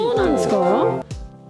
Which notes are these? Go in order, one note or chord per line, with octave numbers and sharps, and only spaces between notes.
C4
F5
C4 E5
C4
G5
F3 F5
C3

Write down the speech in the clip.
そうなんですか？